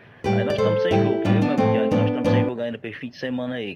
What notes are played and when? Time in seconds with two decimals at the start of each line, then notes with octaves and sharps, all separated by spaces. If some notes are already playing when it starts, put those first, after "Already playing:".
0.24 A2 G3 G4 B4
0.50 D5
0.58 A2 G3 A4 C5
0.91 A2 G3 E4 G4
1.25 A2 G3 D4 F4
1.41 B3 D4
1.58 A2 F3 A3 C4
1.91 A2 F3 B3 D4
2.24 A2 F3 B3 D4